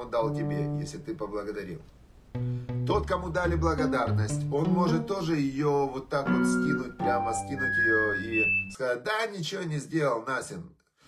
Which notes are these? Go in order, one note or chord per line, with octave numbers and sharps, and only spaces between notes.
D3
B2
B2
D2
D#2
C4
G#2
D3
F#3
A#3
B1 F#3 B3 F6
E2 G2 G5
G#6
E7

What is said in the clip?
он дал тебе, если ты поблагодарил. Тот, кому дали благодарность, он может тоже ее вот так вот стянуть, прямо стянуть ее и сказать, да, ничего не сделал, Насин.